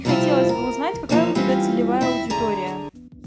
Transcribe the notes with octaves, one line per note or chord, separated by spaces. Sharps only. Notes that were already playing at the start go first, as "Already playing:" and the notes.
C3 F3 G3 C4 E4 F4
A#4
E3 F3 G#3 A#3 D#4 C#5
E3 G3 C4 C#4 F4 G4
C4 E4 E5
D3 G#4 A#5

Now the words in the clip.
хотелось бы узнать, какая у тебя целевая аудитория.